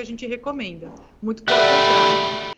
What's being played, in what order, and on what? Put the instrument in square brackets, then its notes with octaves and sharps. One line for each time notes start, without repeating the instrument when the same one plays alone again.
[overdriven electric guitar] G3 A3 [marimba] D5 E5 F#5 [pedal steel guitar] B5 F#6